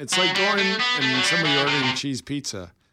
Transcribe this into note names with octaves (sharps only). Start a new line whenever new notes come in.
F#3
G3
A3
B3
A3
F#3
G3
E3
C3
C3